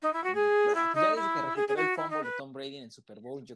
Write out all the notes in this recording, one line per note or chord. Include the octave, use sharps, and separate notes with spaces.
D#4
E4
F#4
G#4
E4
D#4
E4
G#4
G#4
F#4
E4
D#4
B4